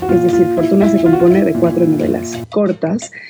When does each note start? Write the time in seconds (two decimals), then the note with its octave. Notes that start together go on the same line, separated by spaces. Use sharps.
0.02 F#4
0.09 A#2 F4
0.33 F4
0.57 E4
0.82 E4
1.06 F4
1.13 F#4
1.20 F4
1.30 E4
1.55 A#2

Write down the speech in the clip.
Es decir, Fortuna se compone de cuatro novelas cortas,